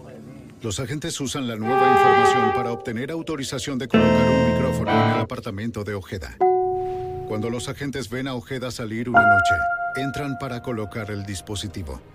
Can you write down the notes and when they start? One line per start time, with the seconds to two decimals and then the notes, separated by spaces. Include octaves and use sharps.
1.67 G4 G#4
3.94 E2 B2 A3 D#4 C5 A#5
4.87 A2 D3 E4 D#5 F#5 G5
6.41 F#4 F#5
9.14 F5 F6